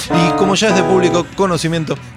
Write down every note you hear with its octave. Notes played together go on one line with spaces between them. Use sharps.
D3 D#4 F5 D#6
B2 E4 G#4 B4 G5